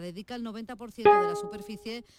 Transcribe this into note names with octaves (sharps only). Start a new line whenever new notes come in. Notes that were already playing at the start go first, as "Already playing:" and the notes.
G#4